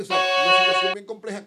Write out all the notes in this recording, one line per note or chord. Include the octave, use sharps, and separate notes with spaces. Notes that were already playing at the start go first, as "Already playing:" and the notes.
F#4 C#5